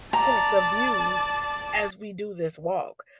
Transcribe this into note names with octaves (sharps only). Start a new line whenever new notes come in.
D5 A5 A#5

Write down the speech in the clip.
points of views as we do this walk